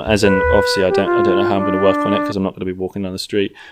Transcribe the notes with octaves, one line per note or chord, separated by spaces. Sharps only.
B4
G4
F4
D4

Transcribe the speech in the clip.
As in, obviously, I don't I don't know how I'm going to work on it because I'm not going to be walking down the street